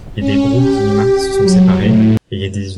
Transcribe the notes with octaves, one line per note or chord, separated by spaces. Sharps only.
C#4
G4
F#3
A2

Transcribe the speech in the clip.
il y a des groupes d'inhumains qui se sont séparés et il y a des